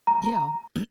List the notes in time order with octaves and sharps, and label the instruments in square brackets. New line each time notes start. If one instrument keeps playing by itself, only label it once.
[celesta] A#5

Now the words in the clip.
Já,